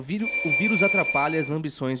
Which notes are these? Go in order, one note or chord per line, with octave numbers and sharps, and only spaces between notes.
D7